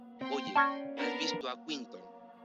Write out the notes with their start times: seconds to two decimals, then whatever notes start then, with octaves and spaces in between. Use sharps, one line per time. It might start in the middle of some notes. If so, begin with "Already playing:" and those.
0.21 C4 G5 C6
0.56 C#4 D5 A5 C#6 A#6
0.97 B3 D4 A#4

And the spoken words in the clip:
Oye, ¿has visto a Quinton?